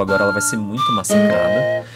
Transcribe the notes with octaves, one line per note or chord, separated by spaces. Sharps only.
D4 F6
D6
A2 G#3 D#5
A#2 A#4 C5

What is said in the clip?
agora, ela vai ser muito massacrada,